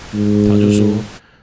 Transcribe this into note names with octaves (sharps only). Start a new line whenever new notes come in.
G#2